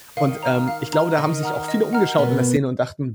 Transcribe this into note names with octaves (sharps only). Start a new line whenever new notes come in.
D#3 F5
A#5 F6
F5
A#5 F6
D#3 D#5
F#5 A#5 F6
D#5
F#5 A#5 F6
B2 B3 A#4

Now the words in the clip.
Und ähm, ich glaube, da haben sich auch viele umgeschaut in der Szene und dachten,